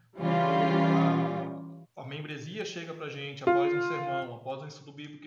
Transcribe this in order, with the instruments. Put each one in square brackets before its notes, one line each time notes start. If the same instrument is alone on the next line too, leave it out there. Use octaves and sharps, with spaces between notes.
[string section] E3 G3 C#4 F4
[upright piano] F4